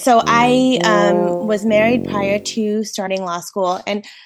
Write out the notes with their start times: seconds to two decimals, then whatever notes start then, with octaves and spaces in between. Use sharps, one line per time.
0.22 D#2
0.76 F3
1.67 F#1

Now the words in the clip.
So I um, was married prior to starting law school, and